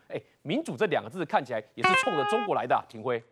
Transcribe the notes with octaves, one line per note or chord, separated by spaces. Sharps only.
F#4
C5
G#4